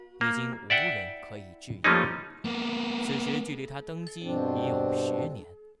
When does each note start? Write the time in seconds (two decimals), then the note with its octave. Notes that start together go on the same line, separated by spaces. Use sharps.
0.21 A#3
0.70 D5 E5 F#5 G5
1.84 F3 G3 A3 A#3 C#4 D#4
2.45 A#3 B3
4.23 G2 B2 C4 D4